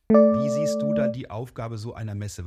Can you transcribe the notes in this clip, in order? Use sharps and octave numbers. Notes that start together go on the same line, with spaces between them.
A3 D5